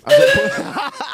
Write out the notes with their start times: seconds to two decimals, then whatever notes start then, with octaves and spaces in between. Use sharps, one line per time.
0.10 D5
0.19 C5
0.26 C#5